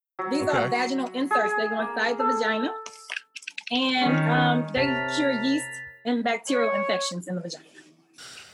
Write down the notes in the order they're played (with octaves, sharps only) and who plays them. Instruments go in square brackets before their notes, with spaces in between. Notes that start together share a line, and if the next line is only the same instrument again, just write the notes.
[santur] F#3
G#4
A#3
A4
[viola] D#3 C#4
[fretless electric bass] C3 [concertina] A#4 [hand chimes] C#5 A5 [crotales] A6 B6 F7
[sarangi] C#5